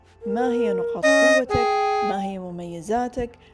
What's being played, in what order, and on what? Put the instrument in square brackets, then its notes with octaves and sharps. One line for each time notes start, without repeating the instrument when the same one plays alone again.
[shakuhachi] A#4
[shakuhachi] C#4 [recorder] D#5
[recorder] G#4 [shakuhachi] G5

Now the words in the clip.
ما هي نقاط قوتك ما هي مميزاتك